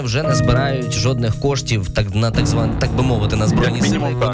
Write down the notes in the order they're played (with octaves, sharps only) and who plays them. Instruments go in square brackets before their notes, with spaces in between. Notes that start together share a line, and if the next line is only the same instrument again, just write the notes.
[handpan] B2 D#3 D#5
[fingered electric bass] F1 E2 A2 D3
A1 D#2
A#2 D3 E3 F3
A#2 G3 G#3
B2